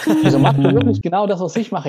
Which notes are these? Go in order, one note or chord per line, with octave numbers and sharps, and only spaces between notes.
D#4
C#3
C#3
C#4
G#2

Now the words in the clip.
Ich so, machst du wirklich genau das, was ich mache?